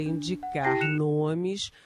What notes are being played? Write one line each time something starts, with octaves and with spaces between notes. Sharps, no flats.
D4
F#5
E4 G4 G5 A5 A#6 C7
F#6 C#7 E7 F7